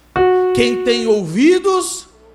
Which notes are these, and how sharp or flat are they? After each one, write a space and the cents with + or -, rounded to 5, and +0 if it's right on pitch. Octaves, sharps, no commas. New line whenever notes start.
F#4 -15